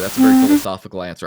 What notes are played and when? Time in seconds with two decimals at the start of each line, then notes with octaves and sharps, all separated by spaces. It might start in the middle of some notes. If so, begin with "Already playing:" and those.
0.17 C4
0.48 D4